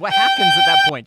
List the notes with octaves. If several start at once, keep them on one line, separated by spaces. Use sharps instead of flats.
G5
G5